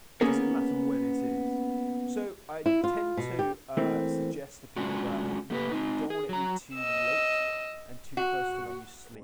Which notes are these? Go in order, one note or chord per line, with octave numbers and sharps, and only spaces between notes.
A#3 B3 C#4 G#4 A#4
E4
F4
B2
G4
E3 A3 A#3 C4
G#3 C#4 D4 F4 F#4
A3 A#3 G4 B4
C4 D#4
G#4
F#3 A#5
D#5 E6
F#4